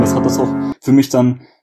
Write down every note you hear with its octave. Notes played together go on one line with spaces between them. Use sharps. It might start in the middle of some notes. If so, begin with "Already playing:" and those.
Already playing: F#2 C#3 F#3 A3 C5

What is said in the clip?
Das hat das auch für mich dann